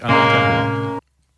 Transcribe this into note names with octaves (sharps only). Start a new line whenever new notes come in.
A2 C3 G#3 A#3 C#4 A#4